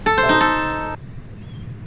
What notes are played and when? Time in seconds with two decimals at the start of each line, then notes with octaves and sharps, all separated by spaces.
0.06 A4
0.18 C5
0.29 D#4
0.41 A4